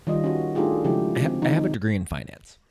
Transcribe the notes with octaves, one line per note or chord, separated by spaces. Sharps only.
D#3 G3 F4 D#5
C#4 F#4
A3 D4 D#4 F4 G4 G#4
C#3 F3 G#3 E4 G4
D3 C4
D#3 D#4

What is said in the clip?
I have a degree in finance.